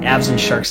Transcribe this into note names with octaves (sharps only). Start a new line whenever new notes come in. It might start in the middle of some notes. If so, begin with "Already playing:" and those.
Already playing: F#2 E3
G#3
G#3
G#3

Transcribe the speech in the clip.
Avs and Sharks